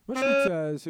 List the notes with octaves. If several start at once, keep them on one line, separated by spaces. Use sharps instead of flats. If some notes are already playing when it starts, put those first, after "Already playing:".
C4
C#4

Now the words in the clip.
Moi, je trouve que ça-